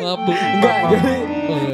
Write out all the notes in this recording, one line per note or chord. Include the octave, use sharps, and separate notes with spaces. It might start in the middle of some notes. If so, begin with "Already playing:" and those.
A3 G5
A2 E5
F2 B3
D4 D#4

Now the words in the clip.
maaf, Bung. Enggak, jadi Oh, iya.